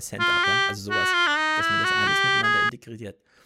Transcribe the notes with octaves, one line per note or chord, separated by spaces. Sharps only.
F4
G4
F#4
F4
D4
D#4
E4
F#4
G4
G#4